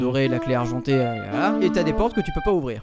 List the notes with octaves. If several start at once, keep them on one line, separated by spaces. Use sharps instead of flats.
E4
F5
A3 D4
G5